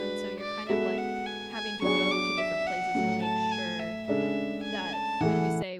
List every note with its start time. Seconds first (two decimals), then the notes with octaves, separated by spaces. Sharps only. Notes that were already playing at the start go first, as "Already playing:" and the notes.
Already playing: G#3 D4 F#4 B4
0.41 D5
0.69 G#3 B3 F#4 A4 E5
0.98 F#5
1.26 G#5
1.54 G#5
1.82 F#3 B3 D4 G#4 C#6
2.11 D6
2.38 E5
2.67 F#5
2.95 A2 F#3 A3
3.23 A5
3.51 G#5
3.80 E5
4.08 C#3 G#3 D4 A4 E5
4.64 G#5
4.93 A5
5.21 E3 A3 E4 G#4 F#5